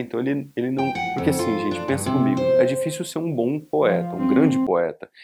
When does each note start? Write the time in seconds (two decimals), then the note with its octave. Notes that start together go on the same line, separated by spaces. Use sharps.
0.78 G5
0.95 F#5
1.18 F2
1.39 F4
1.71 D4
1.88 G2
2.06 C3
2.37 C5
3.81 F3
4.18 C4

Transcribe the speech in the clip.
Então ele, ele não. Porque assim, gente, pensa comigo: é difícil ser um bom poeta, um grande poeta.